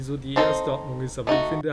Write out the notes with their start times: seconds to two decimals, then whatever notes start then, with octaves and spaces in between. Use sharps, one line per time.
0.36 C4 D#4 A4 C5
1.27 A3 D#4 F#4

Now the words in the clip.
so die erste Ordnung ist, aber ich finde